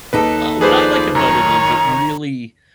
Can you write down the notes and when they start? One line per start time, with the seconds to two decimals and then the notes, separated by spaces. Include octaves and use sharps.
0.13 D#2 D#4 A4 B4
0.61 F3 G#4 B4 C5 D5
1.15 F#2 D#3 C#5 A#5